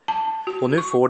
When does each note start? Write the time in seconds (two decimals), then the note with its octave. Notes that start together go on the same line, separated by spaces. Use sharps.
0.08 A5
0.47 F#4
0.78 C#6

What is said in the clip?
Och nu får